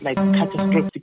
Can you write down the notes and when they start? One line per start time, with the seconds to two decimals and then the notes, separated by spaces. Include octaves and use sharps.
0.17 G3
0.58 G3